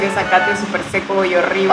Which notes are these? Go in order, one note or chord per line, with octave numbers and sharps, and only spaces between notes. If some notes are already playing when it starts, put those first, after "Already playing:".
Already playing: A4 C#5
D#5 F#5
F#5 A5